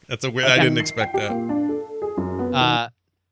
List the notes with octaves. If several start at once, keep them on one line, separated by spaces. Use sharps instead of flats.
E5
D#3
C7
G5
G4
A#2
D4
A4
G#4
F#2
B3
D#3